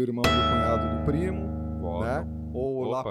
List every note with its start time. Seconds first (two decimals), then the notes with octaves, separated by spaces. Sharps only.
0.24 D#2 G#2 E5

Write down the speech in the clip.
irmão, do cunhado, do primo, Votam. né? Ou lá Opa.